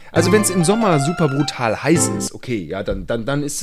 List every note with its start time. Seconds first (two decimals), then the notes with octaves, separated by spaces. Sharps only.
0.16 A2 F3 C4 A5
0.22 D6
0.28 C6
0.39 D5
0.50 D5
0.61 G5
0.71 F5
0.81 E5
0.92 F5
1.05 E6
1.17 F6
1.28 E6
1.40 G5
1.95 A2 G3 C4 A4